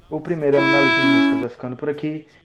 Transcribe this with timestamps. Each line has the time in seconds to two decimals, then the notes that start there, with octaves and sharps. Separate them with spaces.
0.56 E4
1.01 C#4